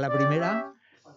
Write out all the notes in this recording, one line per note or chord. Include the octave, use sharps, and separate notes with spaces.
C#4 G4 D5
E5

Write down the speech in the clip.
la primera,